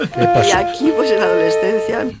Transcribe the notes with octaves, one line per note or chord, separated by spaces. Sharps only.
F4
A4 D#5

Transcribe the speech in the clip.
¿Qué pasó? Y aquí, pues en la adolescencia,